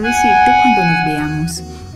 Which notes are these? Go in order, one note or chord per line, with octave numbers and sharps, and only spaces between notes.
F#5 G#5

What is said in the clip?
decirte cuando nos veamos.